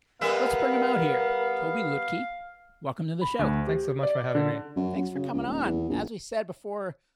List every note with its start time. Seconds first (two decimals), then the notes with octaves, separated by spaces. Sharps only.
0.21 G3 B3 A#4 B4 E5 F5
3.22 B5
3.39 D2
3.67 G4
4.03 D5
4.35 D3
4.76 F#2
4.98 F#3
5.15 C#3
5.34 C#2
5.47 D#1
5.65 E2
5.90 A#1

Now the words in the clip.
Let's bring him out here. Tobi Lütke, welcome to the show. Thanks so much for having me. Thanks for coming on. As we said before